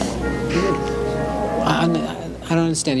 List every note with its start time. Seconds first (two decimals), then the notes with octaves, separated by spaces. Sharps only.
0.22 C#4 A#4
0.30 G#4
0.39 A#4
0.53 F#4
0.63 A#3 G#4
1.04 C#4 D#5
1.46 A#3 E5
1.87 D#5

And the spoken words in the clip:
I, I, I don't understand.